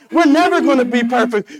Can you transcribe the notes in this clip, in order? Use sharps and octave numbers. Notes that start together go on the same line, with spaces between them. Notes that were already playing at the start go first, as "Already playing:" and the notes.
E4
D#4
G4
E4
B3
A#3
B3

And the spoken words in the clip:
We're never going to be perfect.